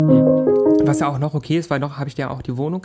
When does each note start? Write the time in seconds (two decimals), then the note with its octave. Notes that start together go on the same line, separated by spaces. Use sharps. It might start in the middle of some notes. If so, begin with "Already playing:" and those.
Already playing: D#3
0.08 C4
0.27 C5
0.47 G#4
0.66 D#4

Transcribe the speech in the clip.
Hm. Was ja auch noch okay ist, weil noch habe ich ja auch die Wohnung.